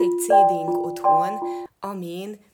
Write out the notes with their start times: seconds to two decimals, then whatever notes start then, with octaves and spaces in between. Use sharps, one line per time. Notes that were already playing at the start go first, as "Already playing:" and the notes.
Already playing: F4
0.30 D5 G5 C6
0.68 F4
1.04 D5 G5 C6
1.42 F4